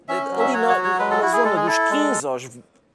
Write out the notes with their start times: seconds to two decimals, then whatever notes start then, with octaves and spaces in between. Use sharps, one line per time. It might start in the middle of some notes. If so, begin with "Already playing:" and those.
0.08 C#4 E5
0.31 F#3
0.39 E5
0.53 F#4 C#5
0.69 C#5
0.77 F#3
0.84 C#5
0.99 G#3 B4
1.11 A4
1.22 E4 F#4
1.33 G#4
1.44 G#3 A4
1.56 G#4
1.67 E4 A4
1.90 G#3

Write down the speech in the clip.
ali na, na zona dos 15 aos